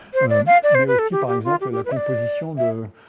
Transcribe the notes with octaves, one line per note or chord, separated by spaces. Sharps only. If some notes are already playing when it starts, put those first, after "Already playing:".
C5
D5
F5
D5
C5
B4
A4
G4
G4
F4
G4
G4
B4
E5
D5
E5